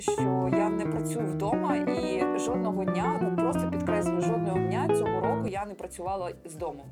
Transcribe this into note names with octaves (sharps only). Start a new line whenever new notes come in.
G#4
C3 A4
F#3 E4
D#3
D#3
F#3 D#4
D4
B3 D4
E4
D#4
D4 F#4
F#3
F3 D5
A4
F3 F#4
E4
F2 D#4
D4
F3 D#4
E4
E3 F4
A2 F#4
E3 G#4
A4
A2 A#4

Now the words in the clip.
що я не працюю вдома і жодного дня, ну просто підкреслю. Підкреслюю, жодного дня цього року я не працювала з дому.